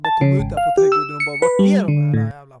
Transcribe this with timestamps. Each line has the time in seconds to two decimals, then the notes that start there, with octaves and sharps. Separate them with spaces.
0.05 A5
0.21 C#3
0.39 G#1
0.57 F5
0.77 G4
0.92 E6
1.20 C#7
1.42 B4
1.59 G3
1.88 D3
2.14 A2